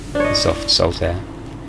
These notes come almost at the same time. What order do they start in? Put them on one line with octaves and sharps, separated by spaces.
D4 C#5 D#5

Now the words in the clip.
the soft salt air.